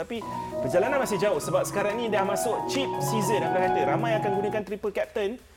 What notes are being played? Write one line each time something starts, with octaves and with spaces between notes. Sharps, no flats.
B2 F#3 B5
A#5
A#2 F#3 D#5
E5
F#5
A#2 F#3 A#5
C#6
B5
A#2 F#3 B5
C#3 E3 D#6
C#6
C#6
A#2 F#3 B5
A#5
B2 F#3 G#5
G#5
E5
B2 F#3 F#5
G#5
A#5
B2 F#3
A#5
C#3 F#3 G#5
B5
B2 F#3 A#5
G#5
F#5
B2 F#3 G#5
F#5
G#5
E3
C#3
B2 F#3 G#5
F#5
G#5
B2